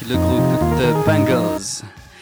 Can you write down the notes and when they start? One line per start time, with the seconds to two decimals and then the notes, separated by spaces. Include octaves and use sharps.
0.14 F2 D#4
0.38 C3 F3
0.61 D#2 F4
0.72 A#4
0.83 D#3 A#4
0.95 G#4
1.07 G#2 D#4
1.30 F3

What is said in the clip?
le groupe The Bangles.